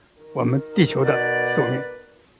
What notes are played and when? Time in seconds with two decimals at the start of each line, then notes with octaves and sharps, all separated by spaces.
0.21 D#3
1.04 B2 B4 D5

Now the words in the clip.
我们地球的宿命。